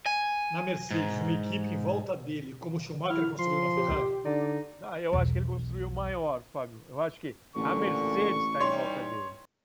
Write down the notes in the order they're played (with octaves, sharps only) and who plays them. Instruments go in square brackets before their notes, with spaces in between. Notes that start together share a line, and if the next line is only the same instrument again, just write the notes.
[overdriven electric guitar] G#5
G#2
[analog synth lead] E4 [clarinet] F6
[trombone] F3 [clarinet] C6 [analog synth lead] C7
[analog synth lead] G4
[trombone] D3 [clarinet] D#4 [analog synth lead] D5
[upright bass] B1 E2
[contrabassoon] A1 [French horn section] D2 A#2 D3 [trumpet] C#6
[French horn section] E3 G3 D#4 [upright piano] C#5 C6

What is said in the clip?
na Mercedes uma equipe em volta dele, como o Schumacher construiu na Ferrari? Não, eu acho que ele construiu maior, Fábio. Eu acho que a Mercedes está em volta dele.